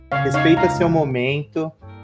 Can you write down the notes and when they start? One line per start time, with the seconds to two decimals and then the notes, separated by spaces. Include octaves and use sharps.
0.12 C#3 C#5 F5
0.34 D#4 C#5 F5
0.57 C#2 F5 A#5
0.79 C#2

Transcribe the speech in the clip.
Respeita seu momento.